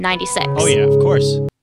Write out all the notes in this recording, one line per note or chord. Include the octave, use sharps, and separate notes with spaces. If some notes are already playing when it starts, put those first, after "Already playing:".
B3
C#3
G#2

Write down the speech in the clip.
'96. Oh yeah, of course.